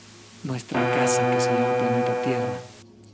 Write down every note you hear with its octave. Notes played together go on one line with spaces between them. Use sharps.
B2 B3 F4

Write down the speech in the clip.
nuestra casa que se llama planeta Tierra.